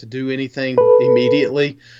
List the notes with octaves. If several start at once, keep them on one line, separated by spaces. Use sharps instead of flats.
A4 B4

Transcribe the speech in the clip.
to do anything immediately,